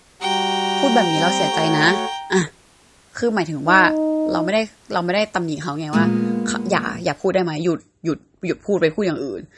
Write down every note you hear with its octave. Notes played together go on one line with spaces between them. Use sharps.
G3 F#4 G5 A#5
G3 C4
A3 F#4 C#5
D#4
A#2 G#3 A#3 B3